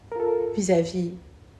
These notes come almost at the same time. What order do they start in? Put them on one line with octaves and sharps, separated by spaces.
A#4 F4 A4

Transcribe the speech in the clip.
vis-à-vis